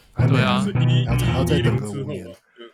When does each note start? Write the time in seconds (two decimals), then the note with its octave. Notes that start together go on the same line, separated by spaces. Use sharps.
0.19 A#2 D#3 A3 A#3
0.40 G3 A3
0.75 B2 D#3 E3
1.08 B1 D3
1.27 E2 A#2 F3
1.65 A#2 D3 D#3 F3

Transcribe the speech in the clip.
还没啊，是一还要再等个五年。